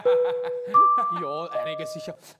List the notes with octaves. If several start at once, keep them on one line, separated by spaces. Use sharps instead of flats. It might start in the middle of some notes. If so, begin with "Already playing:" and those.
B4
D6
D#5